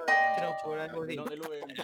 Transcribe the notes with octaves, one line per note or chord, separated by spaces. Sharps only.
D5 D#5 G5 C6